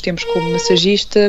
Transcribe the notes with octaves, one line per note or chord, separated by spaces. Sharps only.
A#4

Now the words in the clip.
tempos como massagista,